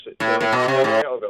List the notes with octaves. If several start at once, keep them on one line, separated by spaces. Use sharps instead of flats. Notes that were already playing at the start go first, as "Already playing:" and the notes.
A2
A2
B2
C3
A2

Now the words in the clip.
It's uh, it's no way out of it.